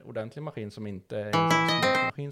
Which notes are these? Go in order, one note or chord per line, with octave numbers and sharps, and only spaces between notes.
E3
E4
D#5
C4
C5